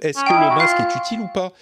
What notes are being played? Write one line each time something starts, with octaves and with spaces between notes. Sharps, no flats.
C#4
D#4 G5
E4
F#4
F4 F5